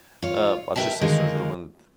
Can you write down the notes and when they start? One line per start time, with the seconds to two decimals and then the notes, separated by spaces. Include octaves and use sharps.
0.22 F4 C#5
0.76 A#4 B4 D#5 E5 G5 A5
1.01 D3 D#3 G#3 A#4 D#5 F5